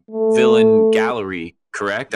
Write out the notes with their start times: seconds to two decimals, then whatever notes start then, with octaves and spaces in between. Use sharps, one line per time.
0.11 A3